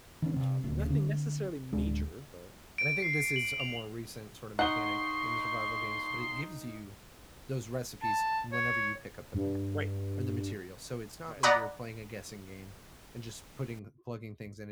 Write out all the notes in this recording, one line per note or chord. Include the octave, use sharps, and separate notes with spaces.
D#3 B3 C#4
C3 C4
D1 D2 A#3
D3 C4
D1 G#3 D4
D7
C7
F#7
F7
D#4 F#5 C6 C#6 G7
A5
C#5
G2
D5 D#5 F#5 A#5 B5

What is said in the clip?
Um, nothing necessarily major, but and I think this is a more recent sort of mechanic in survival games, but it gives you those recipes whenever you pick up the map, right, or the material. So it's not Right. that you're playing a guessing game and just putting plugging things in.